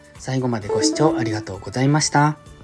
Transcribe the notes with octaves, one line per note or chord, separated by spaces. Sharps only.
A4
D#4
E4